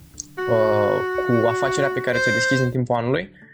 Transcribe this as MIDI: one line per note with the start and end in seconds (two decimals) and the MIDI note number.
0.38 2.27 66
2.13 2.65 72